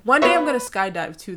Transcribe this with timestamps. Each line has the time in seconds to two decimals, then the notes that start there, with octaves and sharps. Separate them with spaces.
0.22 B3 F#4 B4 C#5 E5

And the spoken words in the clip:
One day I'm gonna skydive too.